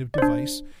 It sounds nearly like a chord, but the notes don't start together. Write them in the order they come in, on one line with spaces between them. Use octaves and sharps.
D5 C5 D4